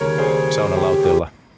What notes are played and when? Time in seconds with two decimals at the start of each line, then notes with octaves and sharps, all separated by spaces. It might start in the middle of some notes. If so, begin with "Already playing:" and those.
Already playing: D#2 C#3 G3 C#4 A#4 C#5
0.18 G#4 C5
0.76 G4
1.04 G4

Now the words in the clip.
saunan lauteella